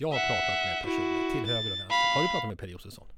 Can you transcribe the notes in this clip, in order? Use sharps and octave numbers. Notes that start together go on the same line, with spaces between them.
E5 F#5
E4 F#4
A6
F5 B5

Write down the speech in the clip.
Jag har pratat med personer till höger och vänster. Har du pratat med Per Josefsson?